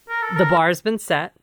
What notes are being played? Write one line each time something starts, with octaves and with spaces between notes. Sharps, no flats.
A#4
A4
A#4